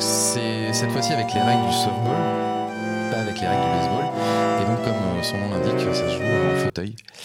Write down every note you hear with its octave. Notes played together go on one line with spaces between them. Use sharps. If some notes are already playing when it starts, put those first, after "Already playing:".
Already playing: A2 E3 G3 D5
A#2 G3 D#5
F5
A#2 G3 F#5
F#5
A2 E3 G3 F#5
F#5
A2 F3 G5
C3 E3 G3 F#5
A2 E3 G3 F5
A#2 G3 E5
D#5
C3 D#3 F#3 C5
D5
C#3 F#3 D#5